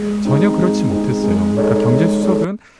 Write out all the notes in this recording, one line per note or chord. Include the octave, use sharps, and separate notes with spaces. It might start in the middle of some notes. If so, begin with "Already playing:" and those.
Already playing: G#3
C4 D#4 G#4
G#3
C4 D#4 G#4
G#3
D#4 A4 C#5
G#3
D#4 A4 C#5